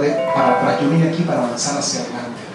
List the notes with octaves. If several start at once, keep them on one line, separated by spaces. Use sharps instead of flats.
E5
C5
B5
G5
B4